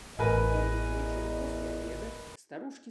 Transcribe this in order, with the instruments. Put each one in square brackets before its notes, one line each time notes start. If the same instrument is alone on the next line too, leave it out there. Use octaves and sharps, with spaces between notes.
[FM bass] A1 [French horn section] E2 D#5 [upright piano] A#4 B4 G#5